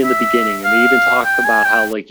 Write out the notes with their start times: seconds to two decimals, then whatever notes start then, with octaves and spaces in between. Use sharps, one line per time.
0.05 E5
0.65 F5
1.25 G5
1.45 G#5
1.65 G5